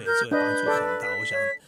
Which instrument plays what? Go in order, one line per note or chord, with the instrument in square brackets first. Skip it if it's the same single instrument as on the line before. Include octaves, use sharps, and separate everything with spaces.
[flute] A#4 [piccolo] G6
[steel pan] D4 D#5 [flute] B4 [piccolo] G6
[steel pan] A4 D5
[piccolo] B6
[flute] C#5